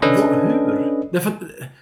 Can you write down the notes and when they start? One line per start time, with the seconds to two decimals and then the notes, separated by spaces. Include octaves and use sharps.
0.02 C#4 D4 A4 B4 D#5